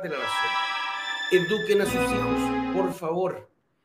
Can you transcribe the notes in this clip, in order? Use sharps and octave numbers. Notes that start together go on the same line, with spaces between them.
G5 A#5 B5 D6 E6 G#6
A6
A#1 A#2 B3 C4 D#6
C4 G#4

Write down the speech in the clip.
de la nación. Eduquen a sus hijos, por favor